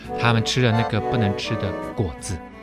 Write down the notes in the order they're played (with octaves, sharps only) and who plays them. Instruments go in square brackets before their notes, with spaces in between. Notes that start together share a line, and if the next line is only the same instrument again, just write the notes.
[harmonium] D3 B3
A4 C5 D5 F5 F#5 A5
B2 D3 B3 F#4
E2 F#3 D#4 D5